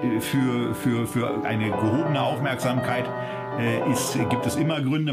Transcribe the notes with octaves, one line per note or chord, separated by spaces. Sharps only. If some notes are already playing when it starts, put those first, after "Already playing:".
Already playing: D3 B4
F3
D3
G3
D3
G3
D3 G#4
G3
C5
B2 B4
D5
G3 D5
D#5
C3
F3
C3 D#5
D#5
G3
D#5
B2
G3
D3 D5
C5
F3
B4
C3 B4
G#4
G3 B4
B4
D3 D5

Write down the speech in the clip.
für, für, für eine gehobene Aufmerksamkeit äh, ist, gibt es immer Gründe.